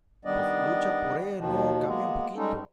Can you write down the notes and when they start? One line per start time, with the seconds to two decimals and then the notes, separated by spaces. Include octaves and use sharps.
0.25 D#3 G3 B3 D4 D5 D#5
1.38 D#2 B2 D#3 F3
1.86 G#3 A#3 B3
2.36 G3 G#3 C#4 D#4 A4